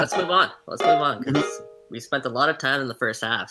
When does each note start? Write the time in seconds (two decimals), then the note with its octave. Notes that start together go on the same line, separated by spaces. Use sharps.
0.12 A#4 D#5 G#5
0.80 G#4 D5 F5
1.35 G#4 A#4 D#5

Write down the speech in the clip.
Let's move on. Let's move on because we spent a lot of time in the first half.